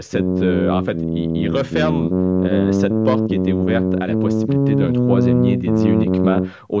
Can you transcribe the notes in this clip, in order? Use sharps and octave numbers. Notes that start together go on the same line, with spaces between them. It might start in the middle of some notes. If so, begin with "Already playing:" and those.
F#2
E2
E2
F#2
G2
A2
F#2
A2
C#3
B2
A2
F#2